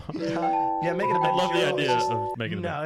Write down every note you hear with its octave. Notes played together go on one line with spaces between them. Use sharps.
E4 B4 D5
G5
A5
F#4 C5
B5
A5
G5
F#4 B4 D5
A5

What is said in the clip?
Huh? Yeah, making a bed. I in love the general, idea just- of making a No, bed.